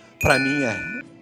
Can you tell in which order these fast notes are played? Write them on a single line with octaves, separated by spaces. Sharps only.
D#7 D7 F#6 A6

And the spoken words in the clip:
Para mim é.